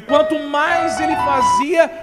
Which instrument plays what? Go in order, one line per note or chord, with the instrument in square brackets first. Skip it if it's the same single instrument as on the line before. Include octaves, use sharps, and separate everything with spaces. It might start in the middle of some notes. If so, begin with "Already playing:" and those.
[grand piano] D#5
F#5
E5
F#5
A5
B5
B5